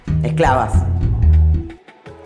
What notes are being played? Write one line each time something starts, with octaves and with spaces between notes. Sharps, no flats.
D#2 D#3
D2 G#2
E1 F2
D1 A1
D#2
E4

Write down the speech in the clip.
esclavas.